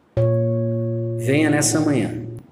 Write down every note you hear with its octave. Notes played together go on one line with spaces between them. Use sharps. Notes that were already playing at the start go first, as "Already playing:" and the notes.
A#2 C#5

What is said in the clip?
Venha nessa manhã